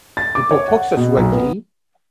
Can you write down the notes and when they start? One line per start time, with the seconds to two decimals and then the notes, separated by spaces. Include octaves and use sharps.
0.17 A6
0.35 D6
0.51 C#5
0.68 F#5
0.97 B2
1.17 B1
1.32 B3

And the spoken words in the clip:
Puis pour pas que ce soit gris,